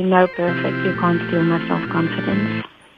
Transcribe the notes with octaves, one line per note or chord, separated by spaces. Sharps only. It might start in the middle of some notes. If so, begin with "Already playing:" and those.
D5
C5
A#4
A4
C3 F3 C4 E4 G4
A#2 F3 A3
E4
E3 A3 C4 F4
E4
A#2 G3 D4 F4
C5
A4
A4
A2 E3 A3 C5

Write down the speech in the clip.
no perfect. You can't steal my self confidence